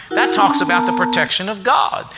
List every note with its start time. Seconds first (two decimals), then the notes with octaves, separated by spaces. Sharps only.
0.11 E4 F#4 A#4 F#5
0.36 C#4 D4 A5
0.67 B3 A#4 A5 A#5